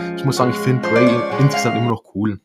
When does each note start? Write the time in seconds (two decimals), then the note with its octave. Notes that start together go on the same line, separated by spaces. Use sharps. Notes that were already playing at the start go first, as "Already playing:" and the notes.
Already playing: F3 G#3 C#4
0.37 G#3 C#4 F#4
0.83 F3 C5
0.96 D5
1.07 C#5
1.30 G#3 C#4 F#4
1.54 F5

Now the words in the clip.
Ich muss sagen, ich finde Ray insgesamt immer noch cool.